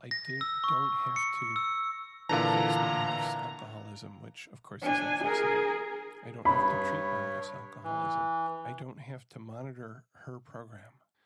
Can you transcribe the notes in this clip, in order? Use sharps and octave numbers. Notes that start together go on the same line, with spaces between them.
A#6
E6
C#6
C#7
E6
A#2 D3 E3 F5 A5 A#5
D4 G#5
G#4 A#4
G2 C#5 B5
E3